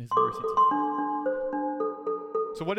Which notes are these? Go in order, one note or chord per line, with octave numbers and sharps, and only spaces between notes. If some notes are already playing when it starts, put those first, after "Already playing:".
C6
A4 D6
A4
C6
D4
D4
C5
D4
A4
A4
A4